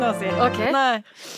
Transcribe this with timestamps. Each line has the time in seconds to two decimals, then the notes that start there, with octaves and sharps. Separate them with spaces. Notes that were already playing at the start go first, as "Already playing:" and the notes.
Already playing: A2 F3 D5
0.28 G2 F3 C5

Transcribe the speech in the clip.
noe å si. Ok. Nei.